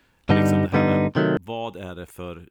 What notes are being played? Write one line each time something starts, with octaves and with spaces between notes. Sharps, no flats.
G2 D3 G3 B3 D#4
G2 D3 G3 B3 D#4
C3 D#3 F#3 A3